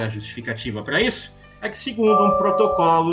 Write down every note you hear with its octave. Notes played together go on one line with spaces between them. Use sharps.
C#5 D5 F#5 D6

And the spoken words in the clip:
é a justificativa para isso? É que, segundo um protocolo